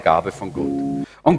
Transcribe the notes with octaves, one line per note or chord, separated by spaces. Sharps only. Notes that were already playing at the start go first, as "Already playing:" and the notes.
C#3
G#3 C#4 F4 G#4
D#3